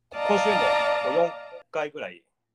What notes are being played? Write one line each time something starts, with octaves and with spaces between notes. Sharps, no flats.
D5 D#5 F5 A5 A#5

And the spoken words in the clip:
今週ももう4 回ぐらい